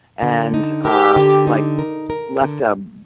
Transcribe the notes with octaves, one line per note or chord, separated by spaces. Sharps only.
D3
D#4
G4 A#4
D3
D#4
A#4
A#4
D3